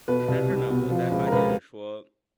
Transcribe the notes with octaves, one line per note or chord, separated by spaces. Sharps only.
B2 B4
C2
G3
B2
F3
C#2
A#4
C#2 B4